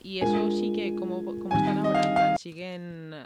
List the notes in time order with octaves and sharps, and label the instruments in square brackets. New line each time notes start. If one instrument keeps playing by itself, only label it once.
[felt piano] G#3 D4 F4 A#4 [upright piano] G#5
[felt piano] D#3 G3 C4 [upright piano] G#5
[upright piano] D#5
F5
F5